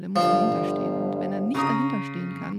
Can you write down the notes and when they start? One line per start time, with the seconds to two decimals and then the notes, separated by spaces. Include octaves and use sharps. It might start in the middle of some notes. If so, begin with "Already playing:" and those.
0.16 G1 F3
1.55 C#3 A#5 D#6